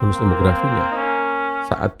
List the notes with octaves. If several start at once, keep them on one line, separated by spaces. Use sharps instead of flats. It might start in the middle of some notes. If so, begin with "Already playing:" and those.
Already playing: C4
A#3
D#4
C#4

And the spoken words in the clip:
bonus demografinya. Saat